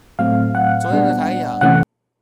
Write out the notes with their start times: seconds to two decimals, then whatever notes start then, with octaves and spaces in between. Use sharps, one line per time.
0.19 A2 F#3 A3 C4 F5
0.55 F#5
0.90 A#2 G3 B3 D4
1.61 C3 E3 A3 C#4 F#5